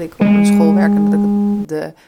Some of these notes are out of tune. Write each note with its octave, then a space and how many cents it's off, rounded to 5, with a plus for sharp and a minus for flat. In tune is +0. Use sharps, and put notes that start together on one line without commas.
G#3 -30